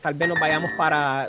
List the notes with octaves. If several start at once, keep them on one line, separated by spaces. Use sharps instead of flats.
A#6
A6
A#6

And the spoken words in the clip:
Tal vez nos vayamos para